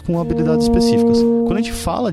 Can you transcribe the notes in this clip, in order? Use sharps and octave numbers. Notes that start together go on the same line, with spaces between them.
A#3